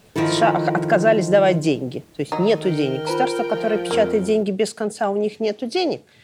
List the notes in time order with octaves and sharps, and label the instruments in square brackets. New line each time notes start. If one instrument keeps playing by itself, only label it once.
[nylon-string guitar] D#3 F3 D#4 E4 A4
[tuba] D#3 [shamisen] F#3 D#4
[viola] A#4 G5
[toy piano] F4 C5 A#5
[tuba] F3
[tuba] F2 [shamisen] A#3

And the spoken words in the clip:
США отказались давать деньги. То есть нету денег. Государство, которое печатает деньги без конца, у них нету денег.